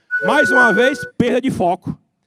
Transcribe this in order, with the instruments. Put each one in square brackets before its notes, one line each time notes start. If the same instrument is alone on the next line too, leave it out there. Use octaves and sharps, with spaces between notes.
[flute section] F#6
A4 C#5
F#6
F#4
B4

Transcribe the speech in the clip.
Mais uma vez, perda de foco